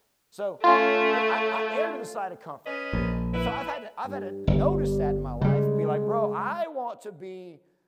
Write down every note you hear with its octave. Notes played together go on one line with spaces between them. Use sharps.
A3 C#4 F4
C#4 B4 D#5
A#1
E4 B4
G2
G1 G3
C#3 G3 G#3